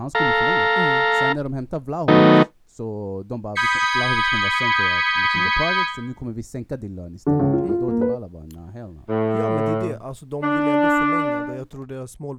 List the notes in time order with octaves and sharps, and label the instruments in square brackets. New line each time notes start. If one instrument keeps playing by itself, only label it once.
[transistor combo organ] A4 F5 A#5
D#3 F#3 A3 B3 D#4
[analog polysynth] B5 D#6 G6 G#6 B6 C#7
[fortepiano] D3
C#2
F4
F4
A#3
B4
[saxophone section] A2
D4